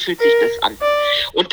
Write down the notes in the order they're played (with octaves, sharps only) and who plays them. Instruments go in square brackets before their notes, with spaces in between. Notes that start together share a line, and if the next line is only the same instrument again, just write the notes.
[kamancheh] A#4
D5